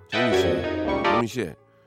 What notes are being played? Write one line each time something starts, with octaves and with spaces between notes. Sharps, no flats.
B4 D#5 E5 F#5 G5 A5
F#2 F#3 G3 G#6
F2
D#4
C#2 A#2 G3 C#6
F4 G4 A4 A#4 D5 D#5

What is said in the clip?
정민 씨, 정민 씨,